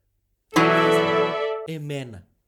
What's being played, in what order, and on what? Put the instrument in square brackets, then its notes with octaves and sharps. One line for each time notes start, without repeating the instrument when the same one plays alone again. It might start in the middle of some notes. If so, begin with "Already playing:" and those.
[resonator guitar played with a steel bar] B2 E3 F#3 [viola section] A4 D5 E5